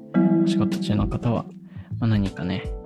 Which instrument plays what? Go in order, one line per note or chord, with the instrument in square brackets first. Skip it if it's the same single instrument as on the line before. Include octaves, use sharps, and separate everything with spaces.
[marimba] E3 F#3 G3 B3 E4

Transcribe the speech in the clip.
お仕事中の方は、まあ、何かね、